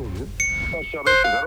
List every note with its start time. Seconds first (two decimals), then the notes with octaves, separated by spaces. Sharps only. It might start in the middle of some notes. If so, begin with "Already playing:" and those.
0.40 C#7
1.07 C5 F#6
1.24 F5